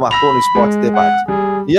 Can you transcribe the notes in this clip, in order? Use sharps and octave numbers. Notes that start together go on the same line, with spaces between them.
B5 E6 A#6 F7
G#3
F#5
G3 G#4